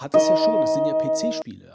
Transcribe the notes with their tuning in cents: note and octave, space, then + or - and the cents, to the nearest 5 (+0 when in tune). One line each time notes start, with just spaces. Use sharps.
D#3 +30 D#5 +10